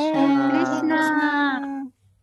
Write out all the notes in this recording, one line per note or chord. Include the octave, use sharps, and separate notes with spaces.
C#4